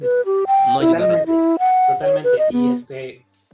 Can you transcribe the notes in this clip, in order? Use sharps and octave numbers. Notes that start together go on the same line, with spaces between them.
B4
G4
G5
E4
D#5
E4
F#5
C#5
B4
D#5
B3